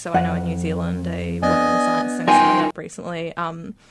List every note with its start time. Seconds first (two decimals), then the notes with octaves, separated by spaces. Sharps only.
0.14 F2 F#5
1.43 B3 D4 D5 D#5 G#5
2.28 D#4 F4 A#4 G5 G#5 C6